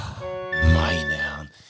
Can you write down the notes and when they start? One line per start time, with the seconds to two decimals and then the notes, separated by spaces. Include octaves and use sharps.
0.21 F#3 C#5
0.52 A6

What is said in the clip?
Meine Herren.